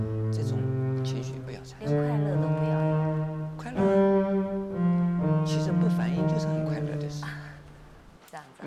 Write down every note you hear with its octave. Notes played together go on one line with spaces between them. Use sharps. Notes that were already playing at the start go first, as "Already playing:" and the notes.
Already playing: A2
C3
D3
D#3
G3
F3
D#3
F3
D#3
D3